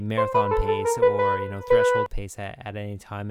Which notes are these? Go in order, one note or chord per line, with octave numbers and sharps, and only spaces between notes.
C5
B4
A4
A4
A#4
B4
B4
B4